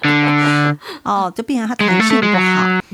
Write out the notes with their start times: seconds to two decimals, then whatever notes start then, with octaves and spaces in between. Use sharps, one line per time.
0.05 D3
1.81 G#3
1.88 F#3
2.00 A3
2.11 A3
2.23 G#3
2.34 F#3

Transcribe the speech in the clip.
哦，就变成它弹性不好，